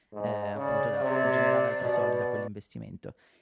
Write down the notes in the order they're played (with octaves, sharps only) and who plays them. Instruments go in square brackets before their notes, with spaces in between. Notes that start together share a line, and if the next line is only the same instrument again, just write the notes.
[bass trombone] G#2
[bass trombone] C#3 [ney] D5
[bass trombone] C3
B2